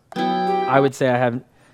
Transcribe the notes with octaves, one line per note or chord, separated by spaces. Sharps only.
F#3 B3 E4 G5
G4